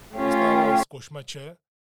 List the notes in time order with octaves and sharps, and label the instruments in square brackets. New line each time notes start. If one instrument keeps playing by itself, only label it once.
[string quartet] A3 C#4 F4 G4